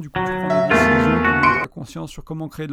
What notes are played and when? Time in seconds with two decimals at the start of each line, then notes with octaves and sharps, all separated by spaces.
0.16 F#3
0.50 E5
0.71 E2 A3 A#3 F4
1.25 F#4
1.43 C6 C#7 D7